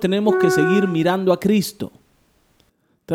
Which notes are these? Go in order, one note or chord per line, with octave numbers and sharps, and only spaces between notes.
F#4